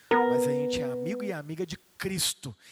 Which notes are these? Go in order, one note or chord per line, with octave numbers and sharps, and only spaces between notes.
B3 A#4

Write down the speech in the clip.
Mas a gente é amigo e amiga de Cristo.